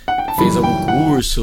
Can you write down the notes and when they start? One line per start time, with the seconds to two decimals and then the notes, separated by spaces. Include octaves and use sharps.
0.08 F#5
0.18 G5
0.28 A5
0.38 F#1 F#2 E3 G3 B5
0.63 G5
0.88 F#5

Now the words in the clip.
fez algum curso,